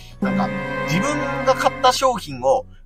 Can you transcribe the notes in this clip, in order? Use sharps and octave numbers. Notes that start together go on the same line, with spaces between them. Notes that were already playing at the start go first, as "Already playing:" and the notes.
C#3 G3 B3 C5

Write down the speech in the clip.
なんか自分が買った商品を